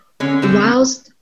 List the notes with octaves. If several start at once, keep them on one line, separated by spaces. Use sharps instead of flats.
D3 C#4
D3 C4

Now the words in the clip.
whilst